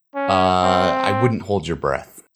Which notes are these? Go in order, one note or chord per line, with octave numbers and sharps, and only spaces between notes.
C#4
C4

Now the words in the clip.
Uh, I wouldn't hold your breath.